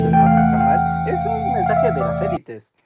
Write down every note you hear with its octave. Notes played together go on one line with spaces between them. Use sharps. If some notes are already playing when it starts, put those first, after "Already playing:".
Already playing: E2 C3 E3 A3 G5
G5
F5
F#5
F5
F5
E5
D5